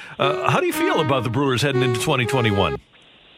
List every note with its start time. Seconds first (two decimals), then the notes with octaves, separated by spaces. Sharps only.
0.21 F#4
0.72 D#4
1.73 F#4
2.22 G#4